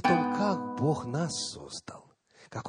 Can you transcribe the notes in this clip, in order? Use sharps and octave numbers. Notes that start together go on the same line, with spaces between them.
G#2 B3 G5